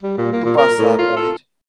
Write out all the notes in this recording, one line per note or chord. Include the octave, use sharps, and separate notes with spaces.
G3
A#2
A#3
A#2
A#4
A2
F4
A4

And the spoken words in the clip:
do passado, entende?